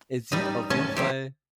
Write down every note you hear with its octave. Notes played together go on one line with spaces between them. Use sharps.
G3 D#4
C#4 D#5 A5
C3 F#3 G4